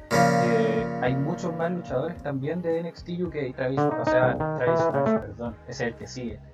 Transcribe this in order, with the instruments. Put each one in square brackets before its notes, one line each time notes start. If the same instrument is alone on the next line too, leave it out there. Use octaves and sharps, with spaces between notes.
[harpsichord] A#2 C#3 F3
[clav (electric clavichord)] D3
D#4
D#4
C2
D#3
E3
E3
C#3
A3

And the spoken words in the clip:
eh, hay muchos más luchadores también de NXT UK. Travis, o sea, Travis Banks, perdón, es el que sigue.